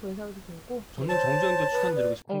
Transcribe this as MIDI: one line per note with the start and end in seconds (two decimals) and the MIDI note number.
1.09 1.67 72
1.09 1.88 73
1.09 1.89 81
1.72 2.09 71
1.96 2.13 74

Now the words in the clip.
그런 생각도 들고. 저는 네. 정주행도 추천드리고 싶은